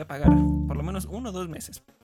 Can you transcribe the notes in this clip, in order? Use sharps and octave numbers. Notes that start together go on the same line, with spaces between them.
D2 F3 D4